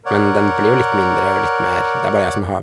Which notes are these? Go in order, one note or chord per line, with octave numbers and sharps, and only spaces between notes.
A#4 C#5 D5 F#5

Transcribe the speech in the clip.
Men den blir jo litt mindre og litt mer Det er bare jeg som har